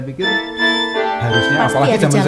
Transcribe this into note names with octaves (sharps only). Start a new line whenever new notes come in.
A#3 E4 A4 A6
A#3 E4 A4 A6
A3 D4 G4
C4 E4 A4 G6
D4 A4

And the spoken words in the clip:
pikir harusnya Pasti apalagi zaman jalan.